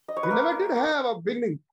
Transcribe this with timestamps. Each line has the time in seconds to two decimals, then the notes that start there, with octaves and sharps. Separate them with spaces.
0.08 D#5
0.17 C#5
0.23 B4
0.30 A#3 A#4
0.75 A#3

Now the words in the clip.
he never did have a beginning.